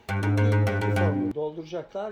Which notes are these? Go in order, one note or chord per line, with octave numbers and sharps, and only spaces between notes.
G2
G#2
G#2
G#2
G2
G#2
G2